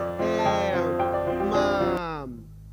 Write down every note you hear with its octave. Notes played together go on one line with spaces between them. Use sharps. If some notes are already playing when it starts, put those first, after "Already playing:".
Already playing: F2 D5
F3 C4
A5
F2 G5
F3 C4
F2 G5
D5
F3 C4 C5
G4
F2 D4
F3 C4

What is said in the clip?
é, uma.